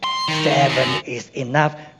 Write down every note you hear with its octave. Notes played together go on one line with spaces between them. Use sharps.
C6
D#3
F#2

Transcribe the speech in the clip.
Seven is enough.